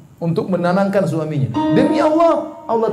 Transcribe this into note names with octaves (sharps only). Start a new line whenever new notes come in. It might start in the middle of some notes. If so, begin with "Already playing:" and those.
D#4 A#5